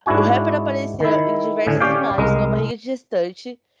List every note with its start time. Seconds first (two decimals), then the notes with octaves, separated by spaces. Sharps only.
0.06 G#2 D4 E4 F#4 G#5
1.00 D#3 E4
1.67 A2 D3 G#5
1.80 C#4 G4 C#5 D5 F5 G5
2.18 C2 G#3 A#4